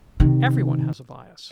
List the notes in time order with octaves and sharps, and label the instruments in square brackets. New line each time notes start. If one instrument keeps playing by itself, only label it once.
[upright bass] C3 D#3